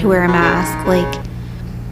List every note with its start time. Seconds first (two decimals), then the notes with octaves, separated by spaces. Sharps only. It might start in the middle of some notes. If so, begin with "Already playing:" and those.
Already playing: E3
0.28 B2
0.41 C#3
0.55 D#3
0.84 C#3